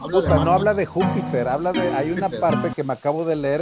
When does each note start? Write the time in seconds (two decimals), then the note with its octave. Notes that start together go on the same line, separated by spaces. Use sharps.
0.26 F2 D#3 G#3 C#4
1.00 G#2 D#3 F#3 B3
1.74 B2 A#3 D#4
2.49 B2 G#3 B3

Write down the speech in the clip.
Habla no habla de Júpiter, habla de, hay una parte que me acabo de leer